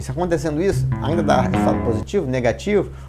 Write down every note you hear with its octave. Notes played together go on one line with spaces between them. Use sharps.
C3
A2
G#2
F#2
G#2
F#2